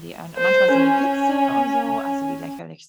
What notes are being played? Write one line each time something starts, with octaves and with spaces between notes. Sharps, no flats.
C5
C#4